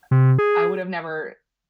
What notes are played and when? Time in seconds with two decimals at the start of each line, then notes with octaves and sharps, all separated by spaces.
0.11 C3
0.39 G#4